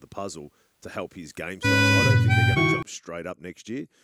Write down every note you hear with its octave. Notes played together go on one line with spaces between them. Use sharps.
G#2 C#4 B4
G2 A#2 C#3
G5
D#3 E4 F#4 C#6